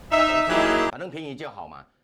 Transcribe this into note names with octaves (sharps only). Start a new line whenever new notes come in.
D#4 E5
F#3 A#3 D#4 E4 G4 G#4